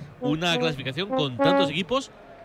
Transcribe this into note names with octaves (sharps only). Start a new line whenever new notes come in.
B3
B3
C4
C#4